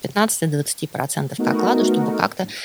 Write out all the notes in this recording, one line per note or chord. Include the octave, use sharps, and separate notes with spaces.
A3 B3 D#4 F#4 A#4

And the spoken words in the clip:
15 до 20% к окладу, чтобы как-то